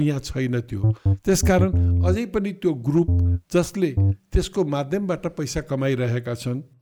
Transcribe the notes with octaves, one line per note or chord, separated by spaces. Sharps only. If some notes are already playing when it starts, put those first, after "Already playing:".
A2
G2
E2
G2
F2
F2
G2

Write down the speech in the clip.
यहाँ छैन त्यो। त्यसकारण अझै पनि त्यो ग्रुप जसले त्यसको माध्यमबाट पैसा कमाइरहेका छन्